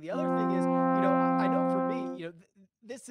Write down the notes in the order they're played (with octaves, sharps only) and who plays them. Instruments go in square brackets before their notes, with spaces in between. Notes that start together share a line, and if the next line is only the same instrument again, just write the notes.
[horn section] F3 C4